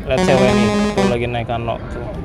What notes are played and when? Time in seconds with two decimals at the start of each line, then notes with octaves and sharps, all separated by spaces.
0.18 F#3
0.28 F#3
0.37 G3
0.48 G#3
0.98 G3